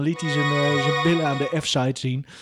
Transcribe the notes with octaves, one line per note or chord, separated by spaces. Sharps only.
B4 F#5 C#6 D#6 A#6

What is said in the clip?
Liet hij zijn, eh, zijn billen aan de F-side zien.